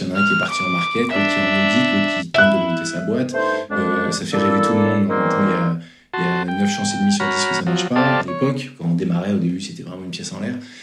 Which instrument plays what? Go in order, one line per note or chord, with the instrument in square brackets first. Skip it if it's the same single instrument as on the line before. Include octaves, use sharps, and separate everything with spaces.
[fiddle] F6
D6
D4 E5
[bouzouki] E4 [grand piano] E5 F#6
[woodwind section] G2 A3 D#4 C5
F2 G#3 D4
A#3 D4 E4 A4
G#2 D#3 E3 G3 A#3 C4
[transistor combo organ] F#4 A5 C6
G5
F#4 C#5 A#5 B5 F6
F3 F#3
G4 A4 C5 D5 F5 A5
C#5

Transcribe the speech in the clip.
Il y en a un qui est parti en market, l'autre qui est en audit, l'autre qui tente de monter sa boîte. Euh, ça fait rêver tout le monde, mais en même temps, il y a, il y a 9 chances et demie sur 10 que ça marche pas. À l'époque, quand on démarrait, au début, c'était vraiment une pièce en l'air.